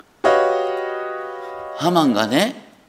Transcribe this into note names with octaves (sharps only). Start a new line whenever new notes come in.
F#4 G4 B4 C#5 D#5 F5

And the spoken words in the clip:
ハマンがね